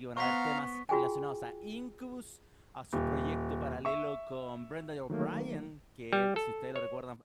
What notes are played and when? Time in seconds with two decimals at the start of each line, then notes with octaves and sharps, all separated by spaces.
0.17 B3 C5 F5 F#5 A#5 C#6 F6 B6
0.89 F4 F#4 G#4 G5 G#5
2.93 D#1
3.85 E5 C#6
5.10 D#3 F#3 A3 A#3
6.13 G3
6.36 A4
6.76 C#5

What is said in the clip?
que van a haber temas relacionados a Incubus, a su proyecto paralelo con Brenda O'Brien, que si ustedes lo recuerdan